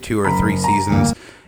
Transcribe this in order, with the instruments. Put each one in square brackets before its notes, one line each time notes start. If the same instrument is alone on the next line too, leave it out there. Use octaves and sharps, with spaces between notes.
[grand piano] F#1 A#5 B5
A#5
[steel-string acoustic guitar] D2 G2 A#3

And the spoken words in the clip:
two or three seasons,